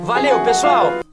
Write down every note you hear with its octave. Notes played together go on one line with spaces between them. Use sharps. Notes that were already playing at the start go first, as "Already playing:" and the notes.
Already playing: F3
C#4 G#4 G#5
G#5
F#4 F#5
F#3
F#4 F#5
F#3 F4 F5
B4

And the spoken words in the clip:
Valeu, pessoal.